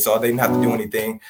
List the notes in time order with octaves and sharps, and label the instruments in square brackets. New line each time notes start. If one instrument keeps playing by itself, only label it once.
[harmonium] B2 F#3 B3 D4